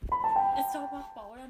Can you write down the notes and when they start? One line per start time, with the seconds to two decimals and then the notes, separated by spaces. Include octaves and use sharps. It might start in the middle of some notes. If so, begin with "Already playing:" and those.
0.12 B5
0.24 A5
0.36 G5